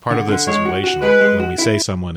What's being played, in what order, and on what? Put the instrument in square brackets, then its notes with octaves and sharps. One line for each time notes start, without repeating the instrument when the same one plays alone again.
[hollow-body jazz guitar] D3
D3
[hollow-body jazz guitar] G#3 [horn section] C#5
[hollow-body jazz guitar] F#4
F#4
[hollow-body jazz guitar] G#3 [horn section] B4
[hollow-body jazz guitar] G#3
F#4
E4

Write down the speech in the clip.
part of this is relational. When we say someone